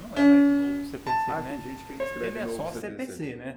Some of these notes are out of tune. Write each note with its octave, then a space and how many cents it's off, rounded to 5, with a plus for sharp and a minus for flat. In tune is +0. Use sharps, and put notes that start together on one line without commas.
C#4 +40
A5 +5
C#5 -45